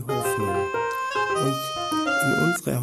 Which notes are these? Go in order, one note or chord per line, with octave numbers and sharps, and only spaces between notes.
G#4 D#5
F4
G4 C5
G4 C5
F4
G4
A#4
C#5
G#4 C5
G4 C5
D#5
D#5
F4
D#4
C#4 F5